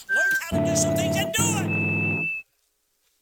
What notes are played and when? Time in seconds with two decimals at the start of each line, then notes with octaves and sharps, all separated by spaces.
0.10 G6
0.52 F#2 A2 D3 E5
1.38 G#2 D3 E3
1.69 E7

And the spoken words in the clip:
Learn how to do some things and do it.